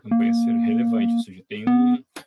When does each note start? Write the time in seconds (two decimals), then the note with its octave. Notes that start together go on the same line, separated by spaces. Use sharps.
0.11 A#3
1.67 B3